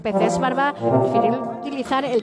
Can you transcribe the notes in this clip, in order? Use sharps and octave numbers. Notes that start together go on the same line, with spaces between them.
G3
F3
A#2
C3
A#3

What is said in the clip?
Peces Barba, prefieren utilizar el